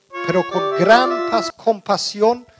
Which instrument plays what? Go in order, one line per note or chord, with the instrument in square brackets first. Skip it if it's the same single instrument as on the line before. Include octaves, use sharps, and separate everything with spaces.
[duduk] F4 [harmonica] C#5
[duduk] G4 [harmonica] D5
[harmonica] E5
[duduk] F4 [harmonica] D5
[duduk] F4
[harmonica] E5
[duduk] F4
E4